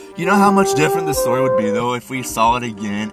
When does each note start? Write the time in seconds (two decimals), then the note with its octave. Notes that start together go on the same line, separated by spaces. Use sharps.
0.22 G4
1.15 C5
1.62 B4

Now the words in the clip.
You know how much different the story would be though if we saw it again